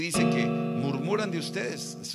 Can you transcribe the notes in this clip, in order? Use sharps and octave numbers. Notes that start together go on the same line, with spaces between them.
C#3 E3 F#3 A#3 A4